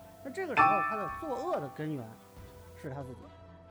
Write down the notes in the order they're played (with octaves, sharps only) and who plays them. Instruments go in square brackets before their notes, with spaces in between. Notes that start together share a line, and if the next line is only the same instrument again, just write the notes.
[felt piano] G5 C#6 D6 E6 A6 D#7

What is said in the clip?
那这个时候他的作恶的根源是他自己。